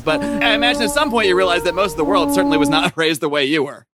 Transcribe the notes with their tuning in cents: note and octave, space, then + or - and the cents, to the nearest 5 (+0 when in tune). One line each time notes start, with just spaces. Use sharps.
D4 -35
A#4 -15
C#4 +45